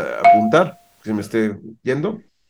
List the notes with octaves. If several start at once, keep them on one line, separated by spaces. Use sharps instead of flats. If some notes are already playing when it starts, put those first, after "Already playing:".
F5